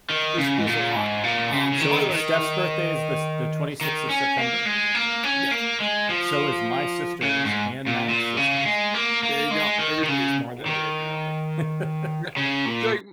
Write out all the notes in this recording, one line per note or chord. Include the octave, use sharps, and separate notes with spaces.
D#3
C#3
G#2
A#2
G#2
A#2
C#3
C#3
D#3
D#3
D#3
C#4
A#3
G#3
A#3
C#4
A#3
G#3
F3
C#3
G#2
A#2
A#2
C#3
G#3
A#3
A#3
G#3
D#3
D#3
C#3
D#3
C#3
A#2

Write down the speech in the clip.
there's there's a lot. Um, so way, Steph's birthday is the the 26th of September. Yes. So is my sister's and Mag's sister's. There you go. Everybody is born that day apparently. so